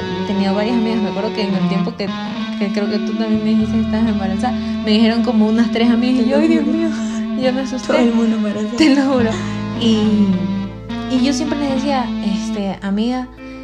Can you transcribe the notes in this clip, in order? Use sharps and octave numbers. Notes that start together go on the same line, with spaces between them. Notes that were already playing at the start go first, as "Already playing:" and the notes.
Already playing: F#3
F3
G#3
A#3
A3
A3
A3
G#3
A3
G#3
A#3
A3
G#3
G3
G3
A#3
B3
A#3
A#3
A3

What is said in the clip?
He tenido varias amigas, me acuerdo que en el tiempo que, que creo que tú también me dijiste que estabas embarazada, me dijeron como unas tres amigas y yo, ay, Dios mío, ya me asusté. Todo el mundo embarazado. Te lo juro. Y, y yo siempre les decía, este, amiga,